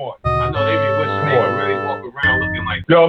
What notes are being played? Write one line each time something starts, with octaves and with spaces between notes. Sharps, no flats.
D2 A#2 C#3 F#4 D#5
G#2 C4 A4 C#5
G2
G1 F2 D#4 A6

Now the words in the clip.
on. I know they be wishing Come they on. could really walk around looking like Yo,